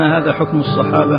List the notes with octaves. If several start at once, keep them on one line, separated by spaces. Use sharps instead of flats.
G#1 D5 E6
A2 D3 G3 G4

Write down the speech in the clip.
هذا حكم الصحابة